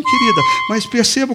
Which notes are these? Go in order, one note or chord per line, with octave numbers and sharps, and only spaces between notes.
C6
C#6
C6